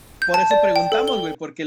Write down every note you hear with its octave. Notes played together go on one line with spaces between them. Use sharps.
G6
A5
D5
G5
A4
G7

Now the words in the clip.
por eso preguntamos, güey, porque